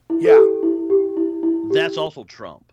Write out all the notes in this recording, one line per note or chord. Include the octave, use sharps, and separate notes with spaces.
E4
A4
G4
E4
G4
E4
E4
G4